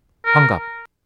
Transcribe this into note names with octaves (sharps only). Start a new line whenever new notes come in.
A#4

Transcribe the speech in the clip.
환갑.